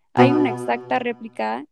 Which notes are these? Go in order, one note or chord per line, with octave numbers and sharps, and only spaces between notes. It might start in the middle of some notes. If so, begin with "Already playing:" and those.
B2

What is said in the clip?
hay una exacta réplica